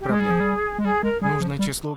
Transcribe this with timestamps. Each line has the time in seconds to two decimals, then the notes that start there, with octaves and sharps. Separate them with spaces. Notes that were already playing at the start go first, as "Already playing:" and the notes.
0.01 G4
0.09 G#3 G#4
0.20 G3
0.30 F3
0.40 G3
0.78 G#3
0.84 G3 G#4
1.03 G#3 A#4
1.22 G3 G#4
1.41 F3
1.59 G3